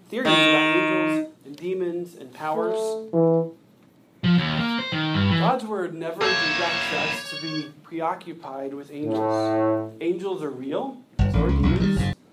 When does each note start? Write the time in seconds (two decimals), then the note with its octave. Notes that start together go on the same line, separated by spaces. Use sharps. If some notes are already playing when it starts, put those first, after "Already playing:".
0.25 D#3
2.56 A3
3.13 E3
4.24 F3
4.38 D#2
4.59 A#3
4.79 C5
4.92 D#3
5.14 G2
5.31 E3
6.21 A#3 E4 A4 C#5 D6 G6 G#6
9.04 A2
11.19 G1
11.33 A1
11.49 C#2
11.63 B1 E2
11.80 D#3 F3 G3
11.96 F#1 G#2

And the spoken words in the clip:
theories about angels and demons and powers. God's word never directs us to be preoccupied with angels. Angels are real, and so are demons,